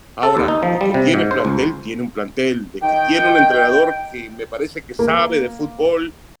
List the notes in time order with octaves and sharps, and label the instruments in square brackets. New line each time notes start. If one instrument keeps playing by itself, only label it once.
[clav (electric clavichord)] A4
D#2
D#4
F3
G3
C3
G#2
C5
C#2
[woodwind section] D#3 G5
[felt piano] A#3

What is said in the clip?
Ahora, de que tiene plantel, tiene un plantel, de que tiene un entrenador que me parece que sabe de fútbol